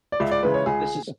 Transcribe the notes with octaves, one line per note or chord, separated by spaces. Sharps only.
D5
C#2 E5
D5
C#3 E3 G#3 B4
C#5
C#2 G#4